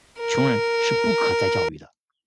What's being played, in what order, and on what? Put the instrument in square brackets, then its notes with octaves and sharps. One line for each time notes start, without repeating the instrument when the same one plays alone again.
[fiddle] A#4